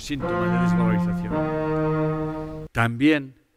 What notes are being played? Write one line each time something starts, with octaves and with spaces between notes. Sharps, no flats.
F3
D#3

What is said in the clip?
síntoma de desvalorización. También